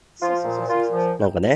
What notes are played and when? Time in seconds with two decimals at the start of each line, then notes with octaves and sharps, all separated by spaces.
0.20 F3 F4
0.44 A#2
0.67 A#2 F4
0.90 F3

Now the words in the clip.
そうそうそうそうそう。なんかね。